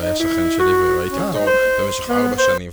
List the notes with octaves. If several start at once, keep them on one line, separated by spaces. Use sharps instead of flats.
D#4
E4
F#4
C#4
D#4
C5
B3
C5